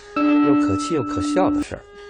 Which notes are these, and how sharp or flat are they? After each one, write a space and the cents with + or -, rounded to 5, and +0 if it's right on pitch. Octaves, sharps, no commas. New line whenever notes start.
D4 +0 E6 +0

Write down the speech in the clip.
又可气又可笑的事儿。